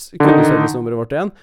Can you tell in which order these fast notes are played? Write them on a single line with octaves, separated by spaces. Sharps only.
D3 D#3 D#4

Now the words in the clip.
kundeservicenummeret vårt igjen.